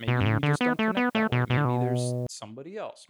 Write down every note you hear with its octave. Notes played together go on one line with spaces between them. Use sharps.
B2
G2
A2
D3
B3
A3
B3
A3
B2
B2
D3
B2